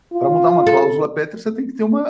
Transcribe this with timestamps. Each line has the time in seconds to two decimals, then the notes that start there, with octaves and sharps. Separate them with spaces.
0.13 F4
0.67 A4